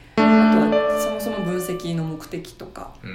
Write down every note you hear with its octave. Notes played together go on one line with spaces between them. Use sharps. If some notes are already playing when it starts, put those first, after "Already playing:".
A3 D4
D5